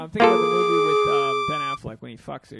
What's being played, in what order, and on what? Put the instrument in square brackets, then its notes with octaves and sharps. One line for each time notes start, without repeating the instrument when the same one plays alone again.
[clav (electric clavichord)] A#3 F4 A4 [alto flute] G#4 [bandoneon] D6